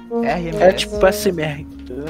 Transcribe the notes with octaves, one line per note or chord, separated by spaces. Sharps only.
A#3
G#3
G#3